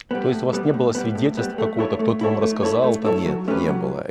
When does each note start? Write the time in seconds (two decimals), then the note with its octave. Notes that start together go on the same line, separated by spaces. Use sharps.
0.11 G3 B3
0.32 A2
0.53 G3 B3
0.74 A2
0.95 G3 B3
1.15 A2
1.37 G3 B3
1.58 A3
1.79 E4 A4 C#5
1.99 A3
2.21 E4 A4 C#5
2.42 A3
2.63 E4 A4 C#5
2.84 A3
3.05 E4 A4 C#5
3.26 F#3
3.48 A3 C#4 G4 B4
3.68 F#3